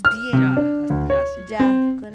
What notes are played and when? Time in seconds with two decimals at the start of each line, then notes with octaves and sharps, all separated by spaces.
0.05 F6
0.33 C3
0.57 D4
0.90 D2
1.10 C#5
1.60 C4